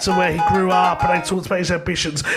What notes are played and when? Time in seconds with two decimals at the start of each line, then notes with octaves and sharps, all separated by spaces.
0.09 G#4 B4
0.23 D#4
0.38 G#4 B4
0.54 D#4 F5
0.70 G#4 B4
0.84 D#4 F5
0.99 G#4 B4 F5
1.15 D#4